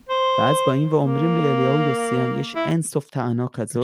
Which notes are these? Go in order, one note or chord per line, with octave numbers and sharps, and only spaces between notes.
C5
A#3
E4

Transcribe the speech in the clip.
ואז באים ואומרים לי, אליהו יוסיאן, יש אין סוף טענה כזאת.